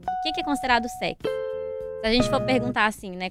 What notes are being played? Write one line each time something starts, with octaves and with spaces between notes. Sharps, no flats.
F#5
A4 C5
C2 A#2 G#3 D#5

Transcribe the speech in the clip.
Do que, é considerado sexy? Se a gente for perguntar assim, né?